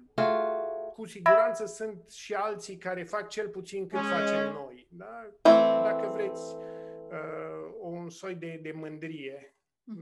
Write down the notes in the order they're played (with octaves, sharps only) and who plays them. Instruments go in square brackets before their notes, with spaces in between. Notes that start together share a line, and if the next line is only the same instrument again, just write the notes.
[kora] A3 F4 F#4 G#4
[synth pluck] E5 B5 E6 G#6 A#6 D7
[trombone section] G#3 C#4
[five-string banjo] E3 A3 C4